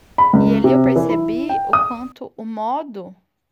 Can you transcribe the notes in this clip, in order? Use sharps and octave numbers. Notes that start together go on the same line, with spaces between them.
B5
C#2
C3
E3
E4
G5
D#6